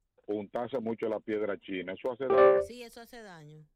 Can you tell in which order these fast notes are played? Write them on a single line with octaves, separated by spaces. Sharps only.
G4 C5 D5